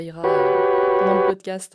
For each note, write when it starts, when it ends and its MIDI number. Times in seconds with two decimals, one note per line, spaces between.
0.24 1.30 66
0.24 1.30 67
0.24 1.30 71
0.24 1.30 73